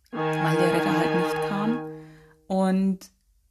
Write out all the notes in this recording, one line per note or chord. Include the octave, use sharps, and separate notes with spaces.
D#3 G#5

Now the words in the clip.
weil der Retter halt nicht kam. Und